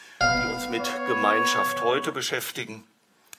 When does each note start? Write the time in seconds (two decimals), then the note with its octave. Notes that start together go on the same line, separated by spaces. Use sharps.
0.21 B3 F5
0.80 C#5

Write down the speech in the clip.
die uns mit Gemeinschaft heute beschäftigen